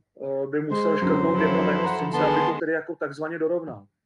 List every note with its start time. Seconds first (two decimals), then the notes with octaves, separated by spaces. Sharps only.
0.71 G#3 C5
1.02 F#2 D3 F#3
1.34 F#2 F3 E4 A4
1.84 F#5 A#5
2.14 D3 D#3 G#3 B3 A5 C6